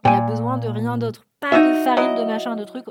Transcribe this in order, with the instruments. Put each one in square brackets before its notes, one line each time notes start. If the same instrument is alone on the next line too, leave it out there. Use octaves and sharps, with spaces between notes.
[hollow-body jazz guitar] A#2 [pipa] G5 G#5
[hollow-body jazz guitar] D#4 F#4 E5
[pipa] F#3 E4 D#5